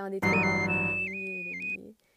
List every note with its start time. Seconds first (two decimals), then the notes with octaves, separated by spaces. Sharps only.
0.22 A1 G2 F#3 C7
0.33 D#7
0.43 C7
0.68 E7
1.07 C7
1.13 D#7
1.53 C7
1.60 D#7